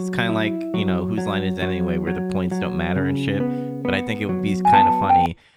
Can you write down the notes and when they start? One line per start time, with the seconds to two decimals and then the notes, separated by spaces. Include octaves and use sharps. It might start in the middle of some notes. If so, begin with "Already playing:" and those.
Already playing: F#3
0.29 E4
0.74 F#3
1.18 F#3
1.62 F#3
2.07 F#3
2.51 F#3
2.96 C#3
3.40 B3
3.85 B3
4.29 F#3
4.65 G#5
4.73 B3 A5
5.10 G5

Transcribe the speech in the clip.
It's kind of like you know whose line is anyway, where the points don't matter and shit. But I think it would be kind of funny